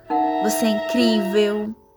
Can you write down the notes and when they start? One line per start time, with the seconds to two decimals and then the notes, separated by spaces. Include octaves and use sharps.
0.10 D#4 A#4 E5 F#5 A#5
0.99 F4